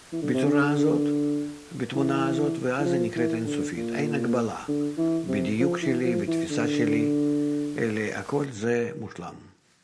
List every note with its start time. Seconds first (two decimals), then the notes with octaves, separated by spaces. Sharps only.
0.13 E3
0.23 D3
0.34 C3
0.46 D3
1.95 E3
2.79 E3
2.85 F3
3.16 E3
3.46 D3
3.77 A#2
4.68 D3
4.98 E3
5.28 C3
5.60 F3
5.82 E3
6.04 F3
6.27 E3
6.50 D3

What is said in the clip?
בצורה הזאת, בתמונה הזאת, ואז זה נקראת אינסופית. אין הגבלה. בדיוק שלי, בתפיסה שלי, אלה, הכל זה מושלם.